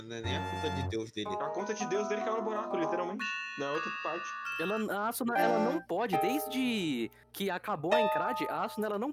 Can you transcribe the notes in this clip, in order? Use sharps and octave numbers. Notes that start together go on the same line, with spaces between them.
F#2 A#3 F5 A5
G#3
A#4
B4
B3
E5
F#4
F4
D#5
G3
G#3
C5
C#6 F#6 A6 A#6 E7 F7
D6 D#6 F#6 G#6
F6 E7
F3 D4 G5
G#4 A4 D#5 G5
D#5 A5